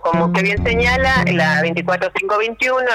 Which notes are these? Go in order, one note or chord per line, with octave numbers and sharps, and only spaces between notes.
F3
D1 F2
C#3 F3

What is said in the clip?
como usted bien señala, la 24521